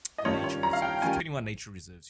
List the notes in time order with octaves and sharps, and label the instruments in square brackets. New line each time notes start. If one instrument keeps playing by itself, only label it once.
[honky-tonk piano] D#5
[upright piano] G2 D#3 G3 C#4 F4 [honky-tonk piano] C#5
[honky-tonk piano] C#5
A#5
F5
G5
[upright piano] D#3 G3 C#4 F4 [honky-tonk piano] G#5